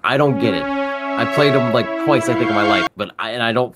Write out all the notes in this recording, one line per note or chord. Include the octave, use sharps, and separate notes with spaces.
C#4
C#5 E5
E4
F5 C#6 G6 C7